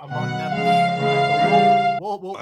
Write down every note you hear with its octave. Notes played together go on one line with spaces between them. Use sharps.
B2 F#3 F#5
C#3 F3 G#3 F5
C#3 E3 G#3 F5
C#3 E3 G3